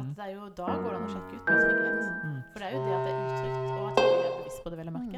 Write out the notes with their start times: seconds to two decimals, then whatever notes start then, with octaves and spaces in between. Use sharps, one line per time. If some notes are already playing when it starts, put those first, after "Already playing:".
0.67 F#2
1.47 E3 G#3 A#3 G6
2.70 C3
3.97 C5